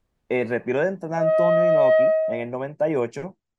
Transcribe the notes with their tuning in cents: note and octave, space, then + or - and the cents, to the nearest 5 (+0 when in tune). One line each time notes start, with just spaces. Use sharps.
D#5 +30